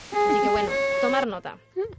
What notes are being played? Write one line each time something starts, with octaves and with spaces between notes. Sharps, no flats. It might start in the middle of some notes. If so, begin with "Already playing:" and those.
G#4
C#5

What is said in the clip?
Así que bueno, tomar nota.